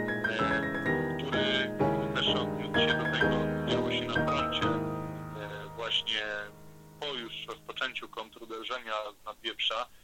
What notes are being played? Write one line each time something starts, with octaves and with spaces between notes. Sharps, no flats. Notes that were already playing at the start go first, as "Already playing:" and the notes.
Already playing: A#2 G#3 D#4 A#6
G#6
G6
E2 C#3 G#3 C#4 E6
G#6
A#6
G#6
E2 D#3 G3 B3 A#6
A#2 G#3 D#4 G#6
D#2 C#3 G#3 C#4 E4
G2 D#3 G#3 D#4
D#2 D#3 A#3 D#4 G#6
G6
G#6
D#2 D#3 G#3 B3 D#4 G6
A#2 G3 B3 D#4
D#2 D#3 A#3 D#4 G6
D#6
E6
G#2 D#3 A#3 E4 D#6